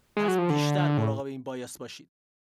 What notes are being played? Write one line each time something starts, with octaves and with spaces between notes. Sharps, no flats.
G#3
F#3
F3
D3
D3
A2